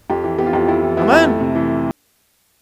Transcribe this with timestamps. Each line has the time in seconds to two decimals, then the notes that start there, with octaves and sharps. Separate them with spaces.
0.10 F2 G4
0.24 E3
0.38 B3 G4
0.46 F4
0.53 F2 G4
0.68 F2 E4
0.83 E3
0.97 B3 E4
1.12 F2
1.26 A3
1.41 C3
1.55 E3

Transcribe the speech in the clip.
Amén.